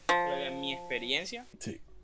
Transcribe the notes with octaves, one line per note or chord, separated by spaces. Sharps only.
F3